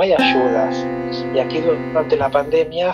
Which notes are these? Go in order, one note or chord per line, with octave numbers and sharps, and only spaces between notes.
C3 B3 C4 F4 G5 G#5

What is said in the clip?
hay ayudas. Y aquí durante la pandemia